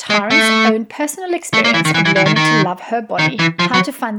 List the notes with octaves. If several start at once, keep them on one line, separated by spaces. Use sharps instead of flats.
G#3
A3
A3
A#3
E3
D#3
E3
E3
E3
D#3
D#3
D#3
E3
F3
F#3